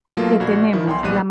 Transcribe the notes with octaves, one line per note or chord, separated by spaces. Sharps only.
B2 F#3 A3 A#3 F4
A#1 F#4 G#6
D#3 F3 E4
B1 G5 G#5 C6
A#1 E2 G3 F#6 D#7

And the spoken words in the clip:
que tenemos,